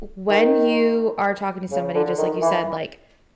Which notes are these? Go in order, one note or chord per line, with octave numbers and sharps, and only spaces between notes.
D#3
C#3
D3
D#3
E3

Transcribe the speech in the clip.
when you are talking to somebody, just like you said, like